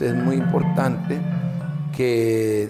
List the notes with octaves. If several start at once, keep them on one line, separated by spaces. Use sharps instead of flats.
F3
C3 E3
D3 F3
F3 A3
D3 F3
F3
C3 E3
D3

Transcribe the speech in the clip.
es muy importante que